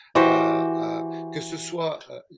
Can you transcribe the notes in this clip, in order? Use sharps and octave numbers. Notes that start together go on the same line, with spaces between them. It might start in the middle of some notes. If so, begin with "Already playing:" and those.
E3 F#4 G4 C5